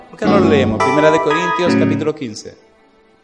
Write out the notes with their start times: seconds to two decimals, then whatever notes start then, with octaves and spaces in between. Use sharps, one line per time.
0.24 G2 D#3 A3 C#4 F#4
0.80 G4 A4 E5 B5 D6
1.30 A#5 B5 D#6 G#6
1.66 A2 C#3 F#3